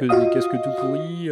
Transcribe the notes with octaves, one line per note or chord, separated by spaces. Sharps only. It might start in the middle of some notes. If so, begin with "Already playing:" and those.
F4 F#4 D#5 F5 D#6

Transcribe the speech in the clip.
casques, des casques tout pourris.